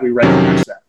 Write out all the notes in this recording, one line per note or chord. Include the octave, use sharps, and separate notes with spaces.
F2 C3 D#3 F#3 C#4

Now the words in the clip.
We recognize that.